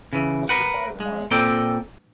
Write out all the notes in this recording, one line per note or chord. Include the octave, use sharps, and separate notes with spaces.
C#3 E3
A#4 B4 F#5
G#3
A#2 C4 A4 A#4 D5 G5